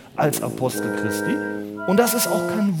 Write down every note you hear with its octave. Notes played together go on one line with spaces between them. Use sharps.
A1
G#2 A#4 B4 G6
E5 B5 F6
F3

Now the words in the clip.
als Apostel Christi und das ist auch kein